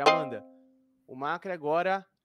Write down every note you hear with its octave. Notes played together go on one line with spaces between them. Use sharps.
C4 D#5 F5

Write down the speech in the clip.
Amanda, o Macri agora